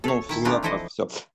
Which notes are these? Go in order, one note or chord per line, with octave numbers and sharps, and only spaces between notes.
A4 C#5
D#3 E4 A5
A3 A#3 C4 D4 F4
E3 F3 E4 A4 C5 D#5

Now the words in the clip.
Ну, именно так. Все.